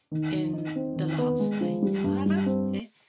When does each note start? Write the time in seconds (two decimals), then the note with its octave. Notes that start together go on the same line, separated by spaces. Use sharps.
0.12 D#3
0.32 D#3
0.53 D#4
0.76 C4
0.96 D#3
1.18 B3
1.40 G#3
1.61 F3
1.82 G3
2.04 G2
2.26 G3
2.46 C4